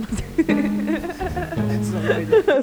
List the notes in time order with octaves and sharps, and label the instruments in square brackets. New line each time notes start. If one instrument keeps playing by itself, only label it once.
[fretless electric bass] F#1
G#3 D4
F#1 D#2
F#2 A2 G#3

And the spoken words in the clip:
no sé. Solo ella.